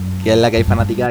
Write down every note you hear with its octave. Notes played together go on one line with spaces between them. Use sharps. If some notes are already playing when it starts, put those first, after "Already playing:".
Already playing: F#2
G2
G2
G2